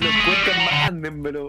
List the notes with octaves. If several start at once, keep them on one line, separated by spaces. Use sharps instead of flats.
A3
G#3 G#4
G3
F#4 F#5
F#5 A#5
D3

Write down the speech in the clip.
lo encuentran, mándenmelo.